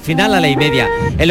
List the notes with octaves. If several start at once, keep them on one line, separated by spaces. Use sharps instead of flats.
C4
A#4